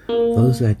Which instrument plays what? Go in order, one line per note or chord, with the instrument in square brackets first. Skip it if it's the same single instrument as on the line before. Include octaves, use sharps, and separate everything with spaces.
[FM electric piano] A#3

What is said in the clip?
those that